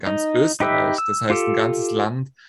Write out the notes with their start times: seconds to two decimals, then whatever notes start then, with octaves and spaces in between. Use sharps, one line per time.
0.07 D#4
0.60 D#4 G4 B4 E5
0.98 E6
1.30 F4 G4 A4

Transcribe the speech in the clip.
ganz Österreich. Das heißt, ein ganzes Land,